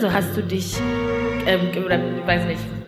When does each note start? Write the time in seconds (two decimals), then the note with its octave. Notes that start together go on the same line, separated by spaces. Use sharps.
0.11 G2 C#3 E3 F3
0.73 A1 B3 A#4 C#5
1.91 B2 F3 F#4 G#4 G5
2.29 G#1 A2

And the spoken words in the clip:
So hast du dich ähm, oder weiß nicht,